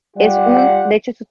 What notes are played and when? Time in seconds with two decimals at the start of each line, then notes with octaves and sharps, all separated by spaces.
0.17 G3 F4 G4 D5 F#5